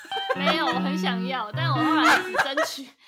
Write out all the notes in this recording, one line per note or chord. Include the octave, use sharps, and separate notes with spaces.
G5
F#3
E4
F#3
C3
D#4
F#4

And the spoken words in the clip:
没有，我很想要，但我后来只争取，